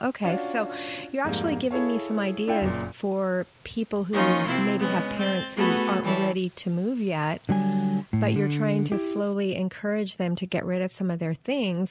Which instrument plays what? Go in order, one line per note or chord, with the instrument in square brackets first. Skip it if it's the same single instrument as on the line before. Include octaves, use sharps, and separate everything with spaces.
[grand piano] C#4 D4 F4 F#4
F2 G#2 G3 A#3
E4 G#4 A4 C#5 F5
D4 E4 F4 G5
F#1 A#2
[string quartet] F3 A#3 C#4 D#4 F4 F#4
C3 C4 E4
G#3 B3 C#4
C4 G6 A6
A3 B3 F#4 G#4 A4 B4
E3 G3 E4 C#5 A5
[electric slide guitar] D3 F#3 G3 G#5
A2
D3
E4 G4